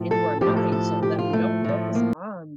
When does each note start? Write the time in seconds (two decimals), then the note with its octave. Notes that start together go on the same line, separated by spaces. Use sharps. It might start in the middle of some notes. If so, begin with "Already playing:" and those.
Already playing: A2 F3
0.11 A4
0.41 F3 G4
0.47 A2
0.57 A4
0.72 A4
1.03 G4
1.19 F4
1.33 A3
1.64 A2 F3
1.95 A#3